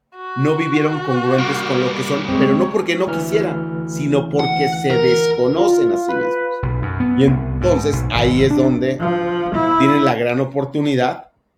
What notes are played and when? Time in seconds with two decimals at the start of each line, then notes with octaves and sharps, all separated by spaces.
0.17 F#4
1.39 G3 A#3
2.29 G#3 C4 C#5
3.07 D2 E3 F6
4.40 F#5
4.91 A#4
5.58 F4
6.09 B4
6.62 B1
6.82 F#2
7.00 B3
7.27 C2
7.61 G#2
7.93 B1
8.14 G#1
8.50 D4
9.00 F3
9.55 E4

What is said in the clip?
no vivieron congruentes con lo que son, pero no porque no quisieran, sino porque se desconocen a sí mismos. Y entonces ahí es donde tienen la gran oportunidad,